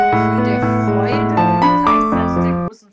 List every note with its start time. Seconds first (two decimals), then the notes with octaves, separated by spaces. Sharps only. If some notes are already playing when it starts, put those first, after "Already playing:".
Already playing: G#3 F#5
0.12 A2
0.38 B3
0.62 A2
0.88 G#3
1.12 A2
1.37 F3 A5
1.62 D4 B5
1.86 A3 D6
2.12 F2
2.36 F3